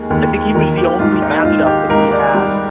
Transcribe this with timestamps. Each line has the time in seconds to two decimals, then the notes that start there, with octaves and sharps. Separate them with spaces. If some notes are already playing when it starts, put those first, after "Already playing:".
Already playing: D#2 G#3 G#4 A#4
0.10 D#2
0.55 D#3 A#4
0.77 G4
0.99 G#2 F4
1.22 D#4
1.44 G#2 F4
1.67 G4
1.89 G#2 A#4
2.11 D5
2.34 G3